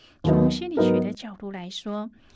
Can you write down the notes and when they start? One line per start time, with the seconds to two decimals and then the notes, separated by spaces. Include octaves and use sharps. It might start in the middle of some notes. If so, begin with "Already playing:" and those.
0.24 D#2 D#3 F#3 B3 D#4
0.77 G#2 F#3 B3 D#4 A#4